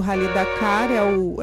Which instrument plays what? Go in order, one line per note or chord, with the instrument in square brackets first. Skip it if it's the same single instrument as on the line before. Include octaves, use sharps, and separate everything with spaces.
[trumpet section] G3 F4 A#4 [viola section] F#4 C#5 [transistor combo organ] D5